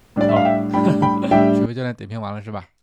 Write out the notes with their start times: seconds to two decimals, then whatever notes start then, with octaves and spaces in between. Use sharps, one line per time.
0.16 A2 G3 D4 D5
0.29 E5
0.36 F5
0.45 E5 G5
0.74 A2 G3 D4 G5 B5
1.02 G5 B5
1.31 A2 G3 D4 E5 G5